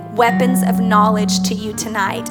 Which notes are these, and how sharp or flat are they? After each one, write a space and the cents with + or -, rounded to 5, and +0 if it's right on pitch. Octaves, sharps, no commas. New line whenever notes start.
F#3 +15